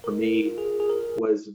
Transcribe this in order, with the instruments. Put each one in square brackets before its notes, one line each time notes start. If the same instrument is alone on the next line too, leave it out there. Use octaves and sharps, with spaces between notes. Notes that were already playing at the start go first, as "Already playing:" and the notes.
[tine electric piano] A#4
F4
G#4
G#4
A#4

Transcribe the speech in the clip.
for me was